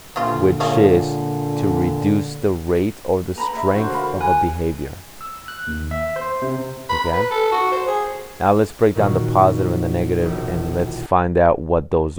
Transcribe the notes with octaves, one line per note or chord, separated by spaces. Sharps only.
A#2 D3 E3 G3 F4
G#3 A#3 C#5
B4 A#5 B5
E5 A#5
D3 F#4 C5
A#4 F5 B5
G#5 F#6
E6
F#6
D#2
E5
C5
C3
B5
B4
A4
F#4
C5
G#4
A#2 D#3 F#3 G3 F#4
E1 A#1